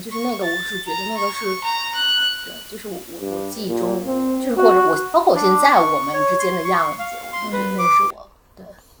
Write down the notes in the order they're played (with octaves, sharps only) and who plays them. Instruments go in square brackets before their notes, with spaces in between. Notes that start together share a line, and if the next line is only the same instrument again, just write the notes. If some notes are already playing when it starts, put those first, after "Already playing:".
[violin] C#6
A6
A#5
C#6
A#5
F#6
[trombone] G2
A#2
C4
F#4
[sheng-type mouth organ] D4
C#6
C#5
C6
C#6
F5
C6
B4
D6